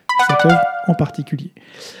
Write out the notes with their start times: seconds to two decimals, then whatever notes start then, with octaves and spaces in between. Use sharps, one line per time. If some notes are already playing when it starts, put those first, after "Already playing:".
0.09 B5
0.19 F#5
0.29 D5
0.39 F#5
0.50 F5